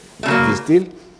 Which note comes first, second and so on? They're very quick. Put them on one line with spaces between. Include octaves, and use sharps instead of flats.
A3 C#3 F#3 A#3